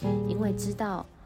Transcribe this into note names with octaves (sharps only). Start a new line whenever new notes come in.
D#2 A#2 G3 G#4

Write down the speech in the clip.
因为知道